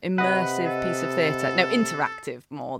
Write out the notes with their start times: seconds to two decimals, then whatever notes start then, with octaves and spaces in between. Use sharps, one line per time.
0.18 C3 B4 D#5 F#5
0.65 A4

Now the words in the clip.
immersive piece of theatre. No, interactive more